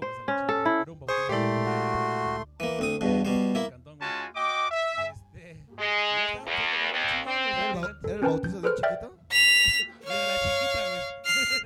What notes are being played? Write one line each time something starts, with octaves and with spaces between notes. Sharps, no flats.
C5
C#4
A4
E4
G#4 C5 C#6 D#6
A#2 G#3 A3 E4 G4 D5 C6
F#4
E3 A#3
D2 C4 D#6
E2 G2 B2
B2 G3 C5
A#3 E4
G#3 C#4 F4 F#4 G#5 A5
F#4 D#5 G5 D6
E5
G#3
E2
D#2
C4
F6
A4
C4 C#4 A#4 B4 G5 A5
G6
G#4 A4 B4 C5 F6
D5 E5 G5 F6 G6 A6
B6 F7
C#5 F5
F6 C7